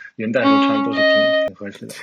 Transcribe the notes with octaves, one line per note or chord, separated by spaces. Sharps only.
C#4
D#5